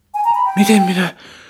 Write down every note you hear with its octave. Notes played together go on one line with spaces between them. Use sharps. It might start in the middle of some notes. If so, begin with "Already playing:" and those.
G#5
A#5
B5
G5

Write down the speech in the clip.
miten minä